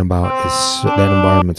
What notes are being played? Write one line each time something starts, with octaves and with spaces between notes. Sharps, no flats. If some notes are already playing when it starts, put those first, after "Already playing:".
C4
D4